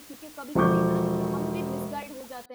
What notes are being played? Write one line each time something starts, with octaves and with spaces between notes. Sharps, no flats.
E1 F3 A3 C#6 D6 G6